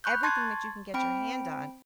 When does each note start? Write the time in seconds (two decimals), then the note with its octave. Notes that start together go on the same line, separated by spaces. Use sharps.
0.04 B5 C#6 F#6 G6
0.23 A5 C6 C#6 G#6 A6
0.94 C4 G5 B5 D7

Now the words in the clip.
everything that you can get your hand on